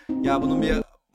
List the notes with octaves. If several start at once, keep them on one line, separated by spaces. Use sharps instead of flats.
C4 D#4
C#4 F4
C4 D#4
A3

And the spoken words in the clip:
ya bunun bir